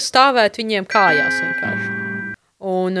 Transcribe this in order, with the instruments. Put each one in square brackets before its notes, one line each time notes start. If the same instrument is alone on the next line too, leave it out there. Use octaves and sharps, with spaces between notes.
[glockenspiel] G6 B6 D7
[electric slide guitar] C4 G#4
A2 G3